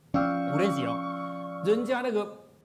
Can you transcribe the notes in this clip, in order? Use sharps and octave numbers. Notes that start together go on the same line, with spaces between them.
F3 C#4 D5 F5 G5 C#6 E6 F6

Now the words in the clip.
五年级哦，人家那个